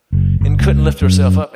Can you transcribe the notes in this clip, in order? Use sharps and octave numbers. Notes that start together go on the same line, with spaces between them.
F#1
G1
C#2
F#2